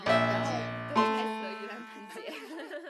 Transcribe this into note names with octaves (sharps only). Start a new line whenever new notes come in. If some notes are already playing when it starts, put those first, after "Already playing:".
A#1 E5
A3 C6